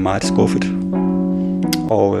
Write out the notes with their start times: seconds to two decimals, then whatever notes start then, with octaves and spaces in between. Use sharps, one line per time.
0.23 F#3 C#4 E4
0.93 F#3 C#4 E4
1.64 E3 B3 D#4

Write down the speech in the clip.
meget skuffet. Og